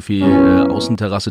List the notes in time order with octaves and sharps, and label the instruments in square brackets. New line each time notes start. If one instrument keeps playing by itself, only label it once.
[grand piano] F#2 E3 B3 [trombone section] C#4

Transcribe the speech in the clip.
viel äh, Außenterrasse,